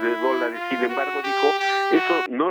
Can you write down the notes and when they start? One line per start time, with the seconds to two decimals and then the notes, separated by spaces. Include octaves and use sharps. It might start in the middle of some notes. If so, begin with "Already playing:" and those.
Already playing: E4
0.53 F4
0.89 F#4
1.23 G4
1.59 G4
1.94 F#4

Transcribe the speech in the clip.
de dólares. Sin embargo, dijo, eso no